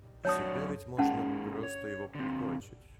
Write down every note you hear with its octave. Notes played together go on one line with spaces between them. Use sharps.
F#3 D4 F#4 C#5 A5 D#6
G#2 G#3 A#3 C#4 F#5 A5
C#5
D3 C4